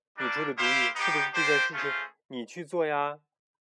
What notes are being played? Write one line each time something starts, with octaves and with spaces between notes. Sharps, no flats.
G3 A#3 D4
E4 G4 C5 F5
B3 D#4 G4 C5
A#3 D4 G4 C5
A3 C#4 F4 G#4 C5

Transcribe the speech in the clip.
你出的主意是不是这件事情你去做呀？